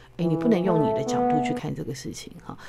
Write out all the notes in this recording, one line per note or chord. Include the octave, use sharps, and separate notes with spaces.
E3
A3
B3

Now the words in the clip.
哎，你不能用你的角度去看这个事情哈。